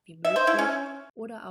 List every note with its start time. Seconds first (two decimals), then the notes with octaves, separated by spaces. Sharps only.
0.25 E5
0.36 C5
0.47 E4
0.59 C#4